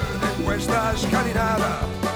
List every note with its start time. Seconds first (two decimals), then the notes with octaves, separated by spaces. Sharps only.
0.07 G3
0.38 C#4 E4 B4
0.70 B2
1.02 F#3 A3
1.33 G3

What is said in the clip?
di questa scalinata